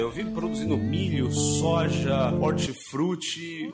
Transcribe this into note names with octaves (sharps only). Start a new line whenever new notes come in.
A3
A3
G2
D3
D3
D3
F3
F3
A3
F3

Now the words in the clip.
Eu vi produzindo milho, soja, hortifruti.